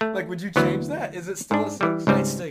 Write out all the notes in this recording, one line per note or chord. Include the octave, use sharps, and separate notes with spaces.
A3
D2 E3 F#3 B3
G#2 D4
E3 G3
C#2 G#2 G3 C4